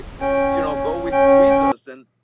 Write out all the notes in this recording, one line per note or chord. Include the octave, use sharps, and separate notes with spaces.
C#4 G5
C#4
C#4 G5
G5